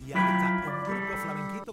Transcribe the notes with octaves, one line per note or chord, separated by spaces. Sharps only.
F#3 E4 F4 G5 B5
D5
G3 A4